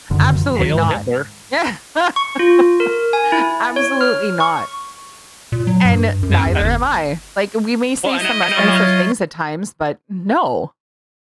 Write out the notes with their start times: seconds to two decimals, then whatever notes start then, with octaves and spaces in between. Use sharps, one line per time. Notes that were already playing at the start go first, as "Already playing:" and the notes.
0.10 F1 F#2 D3 D#3
0.36 F2
0.59 D#2 D#3
0.74 G#2
2.16 C#6
2.39 F4
2.80 A#4
3.13 G#5
3.32 E4
3.76 C#5
4.01 F6
4.40 C#6
5.52 A#2
5.67 F#3
5.85 G2
6.23 F#2
6.46 E2
6.62 G1
8.16 E4 D#5
8.57 F#3 F4 C#5